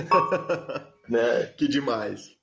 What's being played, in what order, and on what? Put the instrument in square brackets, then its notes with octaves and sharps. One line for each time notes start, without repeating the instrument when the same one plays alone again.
[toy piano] G#4 A#5 C#6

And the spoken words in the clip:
né? Que demais.